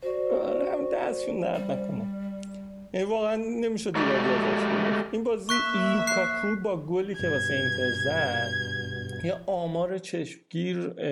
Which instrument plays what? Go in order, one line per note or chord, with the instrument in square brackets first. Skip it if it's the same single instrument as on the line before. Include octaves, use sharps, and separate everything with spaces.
[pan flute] F#4 [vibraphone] C5 D5
[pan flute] G3
[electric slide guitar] F#3 G#3 A3 F#4 G4 D5
[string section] A#3 E5 [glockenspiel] C#6 F#6 B6
[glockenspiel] F#6 C7
[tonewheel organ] G2 B2 [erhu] G#6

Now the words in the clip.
آره هم دستشون درد نکنه. واقعا نمی‌شد ایرادی ازش گرفت. این بازی لوکاکو با گلی که واسه اینتر زد یه آمار چشمگیر